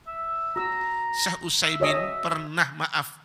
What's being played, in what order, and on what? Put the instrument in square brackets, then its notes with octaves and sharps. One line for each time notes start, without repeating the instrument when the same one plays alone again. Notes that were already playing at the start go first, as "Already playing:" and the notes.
[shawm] E5
[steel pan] F#4 E6 [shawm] A#5
[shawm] E5
[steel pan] F#4 C#5 D#5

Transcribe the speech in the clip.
Syekh Usaimin pernah maaf,